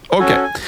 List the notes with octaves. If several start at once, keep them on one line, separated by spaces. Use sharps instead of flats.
C#4 F#4 A4 G#5
G#5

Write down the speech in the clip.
Ok.